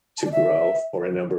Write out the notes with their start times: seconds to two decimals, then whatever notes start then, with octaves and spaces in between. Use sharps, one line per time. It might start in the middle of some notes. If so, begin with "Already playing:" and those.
0.18 A5
0.25 D5
0.32 E5